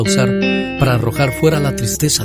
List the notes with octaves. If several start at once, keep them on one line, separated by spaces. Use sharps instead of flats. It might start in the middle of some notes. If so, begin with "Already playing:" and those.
G3
C4
D#3
D#4
G3